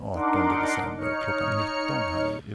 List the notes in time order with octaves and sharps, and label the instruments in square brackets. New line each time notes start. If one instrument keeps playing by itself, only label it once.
[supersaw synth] D4 D#4 A#4 F#5 C6 D6
D#4 C#5 F6 C#7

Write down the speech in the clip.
18 december klockan 19 här i,